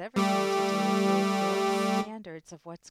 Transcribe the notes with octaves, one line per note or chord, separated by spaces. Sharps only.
G3 A3 G4